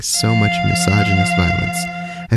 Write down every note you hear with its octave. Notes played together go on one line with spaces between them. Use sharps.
F3 F5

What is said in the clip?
so much misogynist violence, I